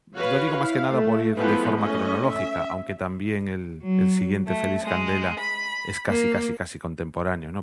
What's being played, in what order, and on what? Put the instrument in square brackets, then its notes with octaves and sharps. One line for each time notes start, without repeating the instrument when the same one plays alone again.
[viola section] F#4 B4 C#5 F5
E4 F5
A3
E3 F3 G#3 A3 B3 B4
A3 C#4 D#5
E5
[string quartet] F#3
A3
G#3
B5
A#3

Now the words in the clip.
Lo digo más que nada por ir de forma cronológica, aunque también el, siguiente Félix Candela es casi, casi, casi contemporáneo, ¿no?